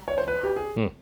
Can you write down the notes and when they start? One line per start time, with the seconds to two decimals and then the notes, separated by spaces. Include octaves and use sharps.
0.08 C#5
0.18 C5
0.28 B4
0.43 G4
0.56 G#4